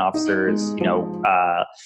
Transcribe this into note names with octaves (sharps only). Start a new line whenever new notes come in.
D#4
G#3
F3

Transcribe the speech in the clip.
officers, you know, uh,